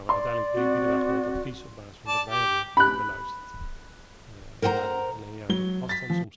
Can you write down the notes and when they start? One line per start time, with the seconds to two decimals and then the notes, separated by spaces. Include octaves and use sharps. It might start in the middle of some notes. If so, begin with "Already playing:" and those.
0.09 D5 C6
0.54 C4 F#4
2.08 D5 A5
2.29 G4
2.77 B5 F#6
4.62 A#4 C5 F#5 G5 A#5
5.49 F#3 G7
5.89 A6 B6
6.10 F3